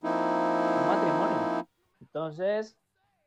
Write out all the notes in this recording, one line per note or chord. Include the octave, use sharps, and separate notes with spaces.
F3 A#3 C4 D#4 E4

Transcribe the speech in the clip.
Un matrimonio. Entonces,